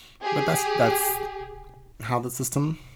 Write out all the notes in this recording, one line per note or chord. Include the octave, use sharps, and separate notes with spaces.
G4 G#4